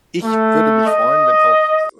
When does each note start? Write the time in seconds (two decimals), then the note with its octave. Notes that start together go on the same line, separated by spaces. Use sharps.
0.23 A3
0.86 D#5